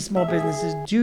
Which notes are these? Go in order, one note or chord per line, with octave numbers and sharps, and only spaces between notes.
E5
G#4
G#4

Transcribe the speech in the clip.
small businesses do